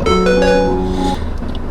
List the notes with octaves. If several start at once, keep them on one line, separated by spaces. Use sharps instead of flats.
F#3 A4
B4
C#4
C#5
B4
F#3
C#4